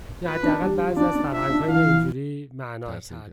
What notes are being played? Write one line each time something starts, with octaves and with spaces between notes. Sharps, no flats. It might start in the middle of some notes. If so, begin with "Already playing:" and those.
F4 B4
D4
G3
F4
D4 D5
D4
F4 E5
D4
E3 F5
E3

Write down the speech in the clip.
یا حداقل بعضی از فرهنگ اینو اینجوری معنا کردند.